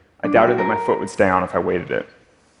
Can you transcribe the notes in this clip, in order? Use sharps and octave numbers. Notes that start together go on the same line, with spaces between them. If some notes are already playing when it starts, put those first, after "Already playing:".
D4
G4
F#4
A#4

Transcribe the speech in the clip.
I doubted that my foot would stay on if I weighted it.